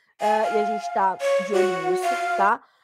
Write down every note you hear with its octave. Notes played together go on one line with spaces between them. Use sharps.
G#5
F5
C#5
F#4
F5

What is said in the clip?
uh, e a gente está de olho nisso, tá?